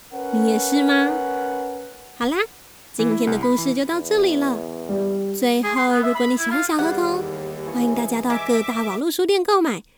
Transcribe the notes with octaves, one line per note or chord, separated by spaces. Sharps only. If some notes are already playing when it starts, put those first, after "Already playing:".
C#4 A#4 B4 F#5
E3
E4
C2
B5
E3
E2
G3
G#4
C6
B3
E5
B5
E4
F4
E2 G3 F#5 B5
D#2
E3 G#4 C#6
G#3 E5 D6